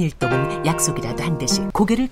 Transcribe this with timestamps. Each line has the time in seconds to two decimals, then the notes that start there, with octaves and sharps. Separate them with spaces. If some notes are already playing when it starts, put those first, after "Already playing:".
0.22 F4
0.30 D#3 G4
0.71 D#3
1.11 A#3
1.50 G3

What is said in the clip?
일동은 약속이라도 한 듯이 고개를